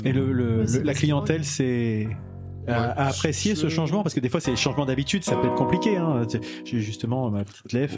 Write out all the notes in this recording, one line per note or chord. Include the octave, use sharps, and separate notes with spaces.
D2 G2 B2 F#3
F#2 B2 D3
F#1 F#2
D2 C4 D#5 A#5 B5
F#3 B3 D#4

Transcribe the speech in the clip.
Et le, le- le- la clientèle, c'est à, à apprécier ce changement parce que des fois c'est changement d'habitude, ça peut être compliqué. Hein. C'est- J'ai justement ma petite lèvre.